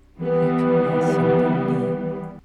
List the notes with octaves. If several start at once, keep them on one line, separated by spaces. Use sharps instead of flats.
E3 G3 B3